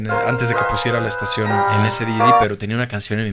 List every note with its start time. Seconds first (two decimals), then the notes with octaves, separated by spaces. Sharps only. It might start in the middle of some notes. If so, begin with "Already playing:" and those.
0.09 A#4 C5 F5
0.52 B4 C5 D#5 G#5
1.46 G3 A#5
2.20 A#3 C#5 D5 D6